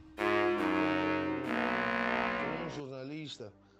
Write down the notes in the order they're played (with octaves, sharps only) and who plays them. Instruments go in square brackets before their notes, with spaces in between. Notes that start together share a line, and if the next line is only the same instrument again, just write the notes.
[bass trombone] G#2 [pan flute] F4
[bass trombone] F#2 [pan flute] D#4
[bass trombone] B1 [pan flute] A#3